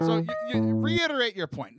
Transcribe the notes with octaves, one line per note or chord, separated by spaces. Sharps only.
E3
D#5
A2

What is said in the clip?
So you, you reiterate your point.